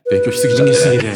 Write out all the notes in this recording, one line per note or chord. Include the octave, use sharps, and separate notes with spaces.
B4